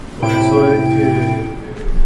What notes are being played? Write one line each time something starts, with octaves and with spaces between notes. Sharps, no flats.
A2 C3 E4 G5 D7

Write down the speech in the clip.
Por eso es que eh,